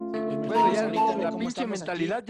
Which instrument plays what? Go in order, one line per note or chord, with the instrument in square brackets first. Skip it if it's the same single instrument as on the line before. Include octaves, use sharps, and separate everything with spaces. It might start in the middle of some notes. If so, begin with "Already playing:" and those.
Already playing: [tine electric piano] A3 C#4 F4
A3
[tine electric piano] A3 [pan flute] A#5
[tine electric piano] C#4 [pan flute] A5